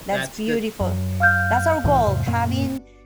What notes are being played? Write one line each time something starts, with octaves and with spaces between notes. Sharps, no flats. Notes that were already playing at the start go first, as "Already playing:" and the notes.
F#2
F5 F6 G6
C2 A2 E3
E2 G#2 C3
F#2 A#2 A#3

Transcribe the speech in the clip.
That's, that's beautiful. The, that's our goal having